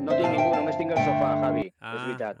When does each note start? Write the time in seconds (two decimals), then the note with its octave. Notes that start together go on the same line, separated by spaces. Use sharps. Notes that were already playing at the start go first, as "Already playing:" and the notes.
Already playing: G2 D3 F3 C4
0.10 C5 E5
0.24 F5 A5
0.38 E5 G5
0.53 F5 A5
0.96 G2 D3 A3 E5 G5